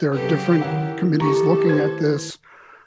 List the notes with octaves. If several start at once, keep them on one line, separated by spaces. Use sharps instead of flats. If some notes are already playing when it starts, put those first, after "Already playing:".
C#3 F#3 G4 A4 B4
D#3 E4 F#5
A3 G4 A4 A#5 C#6
B4 C5 G#6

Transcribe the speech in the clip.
There are different committees looking at this.